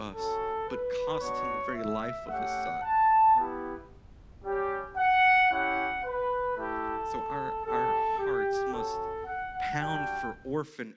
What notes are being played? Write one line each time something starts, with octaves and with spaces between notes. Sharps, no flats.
C#4 F#4 A4
B4
B3 D4 F#4 C#5
E5
A3 C#4 G4 F#5
A5
B3 E4 G4
G3 C#4 G4
F#5
C#4 E4 G4 F#5
B4
A3 E4 G4 A4
C#4 G4 A4
G4
C#4 F#4 A4
F#5
G3 D4 F#4 G5